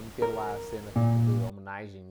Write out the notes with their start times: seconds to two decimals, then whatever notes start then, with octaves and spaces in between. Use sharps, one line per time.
0.22 A#4
0.96 A#2